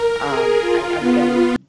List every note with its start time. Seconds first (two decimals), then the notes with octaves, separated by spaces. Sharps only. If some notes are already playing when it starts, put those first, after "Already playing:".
Already playing: A#4
0.22 G#4
0.61 F4
0.99 B3